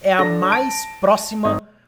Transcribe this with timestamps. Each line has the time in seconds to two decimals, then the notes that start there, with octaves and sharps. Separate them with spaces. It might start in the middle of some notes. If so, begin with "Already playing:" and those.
0.19 D4 A4 A#6
0.50 A5 D7
1.44 G#1 D#5 D#6